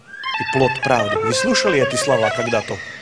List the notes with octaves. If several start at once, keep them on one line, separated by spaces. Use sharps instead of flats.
C6
A5
G#5
D#5
A4
C5
C#5
D#5
C#5
F#5
E5
G#5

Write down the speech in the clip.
и плод правды. Вы слушали эти слова когда-то?